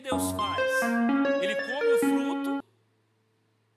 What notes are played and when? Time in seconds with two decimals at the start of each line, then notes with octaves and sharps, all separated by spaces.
0.12 F#2
0.39 C6
0.58 C5
0.82 A#3
1.09 C#4
1.25 C#5
1.59 A6
1.81 A#4
2.02 C#4